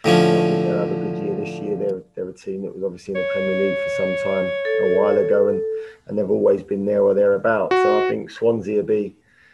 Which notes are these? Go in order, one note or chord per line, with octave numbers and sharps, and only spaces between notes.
A2 D3 F3 C#4
C#5
A4
F#4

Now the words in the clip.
And I think they'll have a good year this year. They're, they're a team that was obviously in the Premier League for some time a while ago, and, and they've always been there or thereabouts. So I think Swansea will be